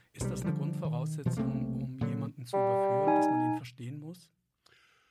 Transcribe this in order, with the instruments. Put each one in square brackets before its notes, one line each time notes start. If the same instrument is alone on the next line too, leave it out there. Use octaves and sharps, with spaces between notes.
[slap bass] B1 C3 E3 G3
D3 F3 G3
D#3
B2 E3 F3
B1 C3 A3 A#3
A#2 D3 F#3
[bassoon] G3
[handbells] D#4 G#5